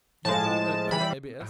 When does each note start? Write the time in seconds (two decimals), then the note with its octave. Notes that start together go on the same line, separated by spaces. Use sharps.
0.25 A2 F3 G#3 A5
0.91 E3 G3 B5